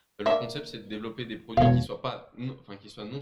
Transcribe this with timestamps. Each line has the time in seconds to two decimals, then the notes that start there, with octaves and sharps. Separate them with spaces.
0.26 A#3 D4 E5
1.57 E1 B2 C#5 F5